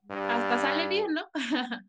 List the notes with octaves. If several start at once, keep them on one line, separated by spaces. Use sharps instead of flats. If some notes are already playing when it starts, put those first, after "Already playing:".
G2